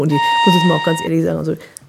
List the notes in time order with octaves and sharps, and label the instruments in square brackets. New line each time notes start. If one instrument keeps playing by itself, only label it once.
[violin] A#5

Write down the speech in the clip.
Und ich muss jetzt mal auch ganz ehrlich sagen, also